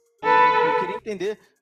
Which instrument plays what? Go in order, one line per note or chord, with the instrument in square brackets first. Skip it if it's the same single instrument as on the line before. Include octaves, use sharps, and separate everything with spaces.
[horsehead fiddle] A4 B4